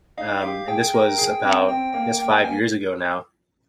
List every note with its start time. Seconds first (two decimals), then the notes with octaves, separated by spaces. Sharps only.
0.17 D#4 F5
0.42 G4 F5
0.68 G#4 G5
0.94 A#4
1.18 G#4
1.43 C4
1.68 C4 G5
1.93 A#3 G5
2.18 A#3 G5
2.44 A#3 G#5